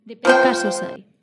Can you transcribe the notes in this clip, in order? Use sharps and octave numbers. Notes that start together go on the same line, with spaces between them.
F3 C5 G5